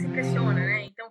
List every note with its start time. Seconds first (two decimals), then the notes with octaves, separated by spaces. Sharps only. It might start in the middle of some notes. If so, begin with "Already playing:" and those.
Already playing: C3 F3
0.27 A#4